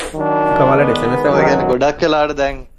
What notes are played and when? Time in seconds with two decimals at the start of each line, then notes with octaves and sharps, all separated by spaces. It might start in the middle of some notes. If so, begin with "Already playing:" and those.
0.13 D#3 F#3 D4
0.70 D#3 G#3 B3
1.28 G#1 F#2 D#3 F#3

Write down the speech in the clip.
කමලට එකක් ගැන ගොඩක් කලාට දැන්